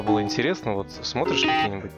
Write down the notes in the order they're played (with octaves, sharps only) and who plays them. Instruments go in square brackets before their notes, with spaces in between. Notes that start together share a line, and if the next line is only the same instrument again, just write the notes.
[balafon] D#4 F#5 G5
C#4 F#4 G#4
[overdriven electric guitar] D#4 G5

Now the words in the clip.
было интересно, вот смотришь какие-нибудь